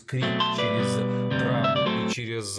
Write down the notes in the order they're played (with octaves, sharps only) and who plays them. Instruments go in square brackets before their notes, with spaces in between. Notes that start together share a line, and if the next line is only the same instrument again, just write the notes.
[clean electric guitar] B2 F#3 A3 C4
A5 C6
B4 D5
B2 G3 B3
D2 C3 G3
E5
D5
A2 F#3 A3 C4 A4 C5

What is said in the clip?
крик, через драму и через